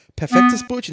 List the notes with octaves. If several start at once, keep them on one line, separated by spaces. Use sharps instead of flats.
B3